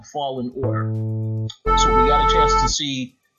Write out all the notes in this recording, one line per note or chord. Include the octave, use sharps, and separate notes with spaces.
A2
F1 A4